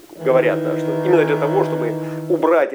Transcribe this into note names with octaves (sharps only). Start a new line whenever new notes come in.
D#3 E3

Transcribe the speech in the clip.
говорят, да, что именно для того, чтобы убрать